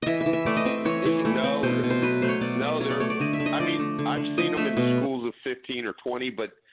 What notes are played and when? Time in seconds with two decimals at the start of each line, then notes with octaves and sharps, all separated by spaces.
0.02 E3 D#5 E5
0.21 E5
0.26 E3
0.33 E5
0.46 A3 D5
0.57 D#5
0.65 C4 E5
0.85 E3 C#5
1.05 E3
1.25 A3
1.44 C4
1.63 B2 C5
1.84 B2
1.90 C5
2.02 F#3 B4
2.22 A3 C5
2.29 C#5
2.41 B2 D5
2.62 B2
2.80 F#3 C#5
2.90 D5
3.00 A3 C#5
3.10 D5
3.20 D3 D#5
3.33 E5
3.40 D3
3.46 D#5
3.60 F3 D5
3.79 A3
3.99 D3
4.17 D3
4.38 F3 D#5
4.57 A3 E5
4.77 B2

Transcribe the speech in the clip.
basically fishing. No. from, right? Or No, they're. I mean, I've seen them in schools of 15 or 20, but